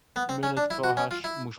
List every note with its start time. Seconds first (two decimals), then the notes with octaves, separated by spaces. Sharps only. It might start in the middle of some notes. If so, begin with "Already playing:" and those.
0.16 B3
0.29 C4
0.43 C#4
0.57 D4
0.70 E4
0.84 F#4
0.97 C#4
1.11 F4
1.24 E4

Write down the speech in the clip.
Monate gehabt hast, musst